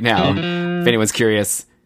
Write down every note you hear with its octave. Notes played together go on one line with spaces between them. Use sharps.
F#3
C#3
G2
E3
F3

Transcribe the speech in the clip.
now. If anyone's curious,